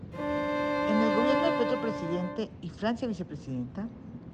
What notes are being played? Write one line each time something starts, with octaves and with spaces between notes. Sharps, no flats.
D4 C5